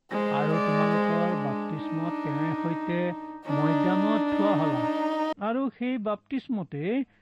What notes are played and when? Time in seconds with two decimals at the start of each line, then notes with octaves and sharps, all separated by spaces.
0.11 G#3 C5
0.53 D5
0.95 C5
1.36 D4
1.79 D#4
3.46 D4 D#4
4.30 D#4